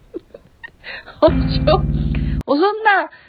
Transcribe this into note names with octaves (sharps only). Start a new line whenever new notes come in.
D1 A1 C4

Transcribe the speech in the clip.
我就我说那